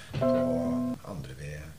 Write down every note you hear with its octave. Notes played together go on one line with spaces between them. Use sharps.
B2 C5 E5
B3